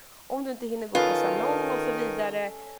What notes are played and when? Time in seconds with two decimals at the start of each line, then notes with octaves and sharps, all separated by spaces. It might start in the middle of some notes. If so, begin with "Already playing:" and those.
0.95 D#3 C#4 F4 A4 B4 D#5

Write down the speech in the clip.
Om du inte hinner gå på salong och så vidare.